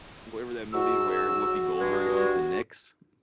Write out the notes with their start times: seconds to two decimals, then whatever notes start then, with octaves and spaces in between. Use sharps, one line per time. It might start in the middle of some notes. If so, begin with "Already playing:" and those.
0.73 G#2 F#3 F#4 E6
1.79 G2 G#3